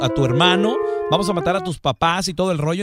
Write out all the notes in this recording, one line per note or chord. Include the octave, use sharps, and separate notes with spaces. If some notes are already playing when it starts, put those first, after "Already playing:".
Already playing: E4
C5
F4 B4
G#4
A4
G#4
G4
F#4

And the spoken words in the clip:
a tu hermano, vamos a matar a tus papás y todo el rollo.